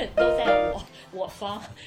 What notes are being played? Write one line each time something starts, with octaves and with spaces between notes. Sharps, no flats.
F4 A#4 D#5
D#4 A#4 D5 F5